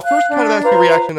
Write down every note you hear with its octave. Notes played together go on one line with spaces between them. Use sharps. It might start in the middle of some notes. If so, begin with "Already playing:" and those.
F5 F#6
D4
F4 B4 C5 A#5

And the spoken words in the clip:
first kind of ask your reaction